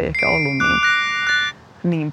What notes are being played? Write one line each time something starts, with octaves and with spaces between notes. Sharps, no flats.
C7 D7
D6 F#6
F#6 A#6
F#6 A6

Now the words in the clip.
ei ehkä ollut niin, niin